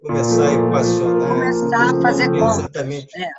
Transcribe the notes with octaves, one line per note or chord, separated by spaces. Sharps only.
A#2
F3 A3
A#2
F3
A3
F3
A#3 F4
F3
A#3 F4
C#3
F3 A3 C4
C#3
F3 A3 C4
F#2